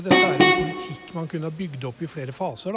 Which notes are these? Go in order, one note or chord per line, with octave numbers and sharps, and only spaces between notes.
F#4
F#4